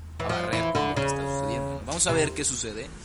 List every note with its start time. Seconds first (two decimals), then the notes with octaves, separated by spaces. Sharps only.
0.20 E3
0.29 F3
0.53 E3
0.75 D3
0.96 C#3
2.09 C3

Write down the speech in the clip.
a barrer con lo que está sucediendo. ¿no? Vamos a ver qué sucede.